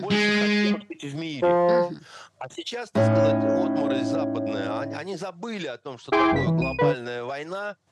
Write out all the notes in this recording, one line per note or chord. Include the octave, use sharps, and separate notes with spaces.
G#3
F3
A2 C#4 D#4
E4 G#4 G5 G#5 C6 D6
G1 G2 C#3 B6
E3
C2 D#7
D3 B4